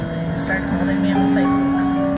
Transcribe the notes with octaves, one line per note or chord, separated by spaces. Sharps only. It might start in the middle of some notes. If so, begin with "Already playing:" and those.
Already playing: F#1 E3
F#1
F#2
C#3 G5
C#6
C#3
F#5
D5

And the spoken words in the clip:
started holding me. I was like,